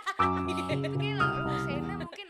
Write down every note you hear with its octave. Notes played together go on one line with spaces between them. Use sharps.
F#2 D6 E6
F#2
C#3
C#3
C2 D#6 F6
C2
E2